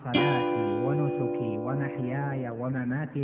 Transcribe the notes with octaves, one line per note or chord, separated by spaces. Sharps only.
D4 F4 G4 B4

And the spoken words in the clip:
صلاتي ونسكي ومحياي ومماتي